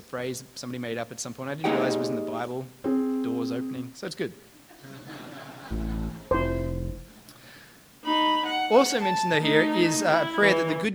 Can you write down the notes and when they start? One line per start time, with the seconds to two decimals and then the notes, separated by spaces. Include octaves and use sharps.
1.64 A#3 D#4 G4 G#4 F#5 G5
2.84 C4 G#4
5.71 A1
6.31 F1 E4 C5
8.05 D#4 B5
8.46 F#5
9.00 A5
9.41 A3 D#4
10.10 E4
10.42 E3